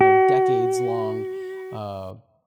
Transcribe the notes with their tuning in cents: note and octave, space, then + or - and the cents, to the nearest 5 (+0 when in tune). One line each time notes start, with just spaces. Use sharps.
F#4 +35